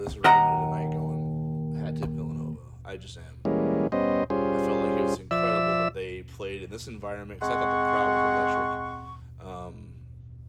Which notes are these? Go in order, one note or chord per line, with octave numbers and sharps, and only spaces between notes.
D#2 D#5 F#5 A#5
E3 G3 G#3 A#3 C#4
G3 B3 C#4 C5 D#5
G3 C#4 F4 G#4 C5
F3 D5 E5 E6
G#3 C4 F#5 C6 C#6